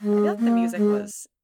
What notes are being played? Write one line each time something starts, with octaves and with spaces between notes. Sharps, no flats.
G#3
A#3
G#3